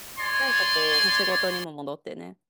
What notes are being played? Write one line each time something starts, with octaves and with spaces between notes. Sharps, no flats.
C#5 D5 G#5 C6